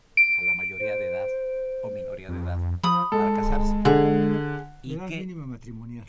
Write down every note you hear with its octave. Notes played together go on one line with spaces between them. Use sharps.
D7
C5
F2
F3 B5 D#6
G#3 A4
D3 G#4